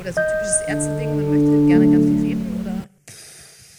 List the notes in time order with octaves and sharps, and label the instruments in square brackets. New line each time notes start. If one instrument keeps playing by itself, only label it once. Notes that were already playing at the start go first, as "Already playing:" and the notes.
[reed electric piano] D#5 G6
[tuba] D3 [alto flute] D4
[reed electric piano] F#3 A3